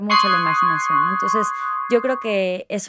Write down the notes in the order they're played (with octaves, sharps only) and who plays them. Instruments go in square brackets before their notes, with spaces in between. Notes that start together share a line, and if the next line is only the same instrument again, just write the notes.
[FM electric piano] C6 C#6 D#6 F#6 G#6 C7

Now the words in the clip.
mucho la imaginación. Entonces, yo creo que es